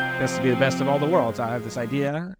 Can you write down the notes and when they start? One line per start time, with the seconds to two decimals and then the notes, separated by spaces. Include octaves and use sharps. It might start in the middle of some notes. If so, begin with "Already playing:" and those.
Already playing: C3 F3 C4 G6
1.27 G2 F3 G#3